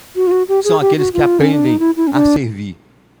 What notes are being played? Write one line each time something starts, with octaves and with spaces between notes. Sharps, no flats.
F#4
F4
F#4
G4
G#4
G4
F#4
F4
C#4
D4
D#4
E4
E4
C#4
D4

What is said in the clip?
são aqueles que aprendem a servir.